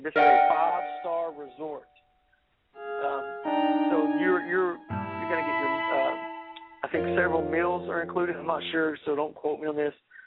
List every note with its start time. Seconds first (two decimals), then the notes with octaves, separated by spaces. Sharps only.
0.16 A#4 D5 D#5 F#5 G5
2.77 G#4 F5
3.45 D4 D#4 G5 A#5
3.92 G#5
4.90 G2 A#2 G3 E4 A5
5.29 B5
6.95 F2 F4 A#4 C#5 D#5